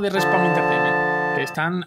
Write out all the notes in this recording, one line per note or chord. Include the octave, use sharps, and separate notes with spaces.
D3 F3 A5